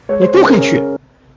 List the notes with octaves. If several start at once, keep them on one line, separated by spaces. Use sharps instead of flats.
G#3 C#5
C5
C#3 G#4
A#4
C#4